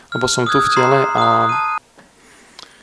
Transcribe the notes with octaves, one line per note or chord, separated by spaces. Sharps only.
F6
D#6 E6 F#6 G#6
A#5 C6 C7 E7
D#6 F#6
A5 D#7